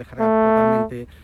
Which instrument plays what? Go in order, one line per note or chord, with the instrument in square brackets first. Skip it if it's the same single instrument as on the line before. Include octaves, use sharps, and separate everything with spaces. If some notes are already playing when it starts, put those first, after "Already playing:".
[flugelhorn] A3